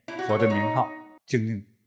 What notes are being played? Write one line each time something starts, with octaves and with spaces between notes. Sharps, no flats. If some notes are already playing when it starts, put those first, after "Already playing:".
E4
F#4
A3
C#5
D#4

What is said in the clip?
佛的名号，静静